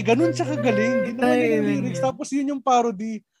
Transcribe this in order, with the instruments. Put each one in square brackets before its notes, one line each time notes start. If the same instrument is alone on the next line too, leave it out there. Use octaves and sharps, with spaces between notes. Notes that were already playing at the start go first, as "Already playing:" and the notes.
Already playing: [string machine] B2
[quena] C5
C5
D5
C5
[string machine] C3
[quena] C5